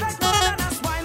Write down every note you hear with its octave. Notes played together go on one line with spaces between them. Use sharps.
F#4
G#4
F#4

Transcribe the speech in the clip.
Like more than a swine.